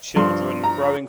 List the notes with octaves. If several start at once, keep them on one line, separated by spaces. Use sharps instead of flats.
G2 F3 C6
A#5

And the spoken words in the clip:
children, growing